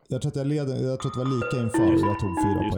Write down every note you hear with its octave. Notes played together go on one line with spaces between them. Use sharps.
D#6
D#6
B4
E4
B5
D#4